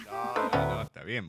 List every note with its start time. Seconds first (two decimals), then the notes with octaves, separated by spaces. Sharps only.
0.11 G4
0.36 A3 D#4 B4 C5
0.53 D2 A2 F#3 B3 C#4 F#4 B4